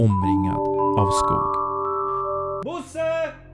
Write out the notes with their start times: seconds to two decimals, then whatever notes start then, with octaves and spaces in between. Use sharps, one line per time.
0.10 B5
0.22 D4 A5
0.50 G4 D5
0.74 A5
0.79 D4 B5
0.98 C#6
1.07 G4 D5
1.17 E6
1.36 D4 D6
1.65 G4 D5
1.85 E6
1.94 D4 D6
2.22 G4 D5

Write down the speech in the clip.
omringad av skog. Bosse!